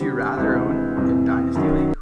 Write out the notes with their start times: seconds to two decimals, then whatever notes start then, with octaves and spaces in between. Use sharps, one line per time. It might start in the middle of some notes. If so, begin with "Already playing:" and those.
Already playing: D3 G3 C4
0.37 D2 C3 E3 G#3 B3
0.97 F2 C3 E3
1.55 F#2 D#3 F#3